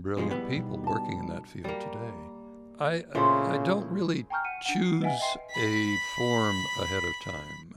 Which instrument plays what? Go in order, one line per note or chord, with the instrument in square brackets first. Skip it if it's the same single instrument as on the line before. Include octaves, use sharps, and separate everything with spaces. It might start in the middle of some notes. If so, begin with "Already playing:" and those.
[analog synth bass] G#2 [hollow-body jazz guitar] B2 F3 G#3
[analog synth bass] G3 [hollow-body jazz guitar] B3 [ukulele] E4 G#4
[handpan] B2 D#4
[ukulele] D4 A5
[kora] G3 A#3
[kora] A#2 A3 [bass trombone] C#3 [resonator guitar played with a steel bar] C4 E4 C5
[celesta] G5 G#5 A#5 C#6 F6 G6
F#5 C#7 D#7
D4 F#5
C7
B4 D#5 E5 F#5 G#5
D#5 E5 G5 C6 C7
[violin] B5 B6